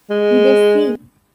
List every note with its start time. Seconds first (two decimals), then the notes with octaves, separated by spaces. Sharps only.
0.10 G#3